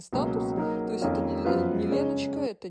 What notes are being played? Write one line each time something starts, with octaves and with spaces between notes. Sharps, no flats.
C#2 B2 F#3 A#3 C#4
F#3 A#3 D#4 F#4 A#4
F2 D#3 A#3 C#4 F4
F#2 F3 B3 F4 B4
C#3 G#3 C#4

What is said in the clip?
статус. То есть это не, не Леночка, это